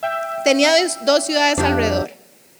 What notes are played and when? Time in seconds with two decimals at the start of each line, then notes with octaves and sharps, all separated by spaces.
0.03 E5 G5
1.58 F2 D4 G4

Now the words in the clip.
Tenía dos ciudades alrededor.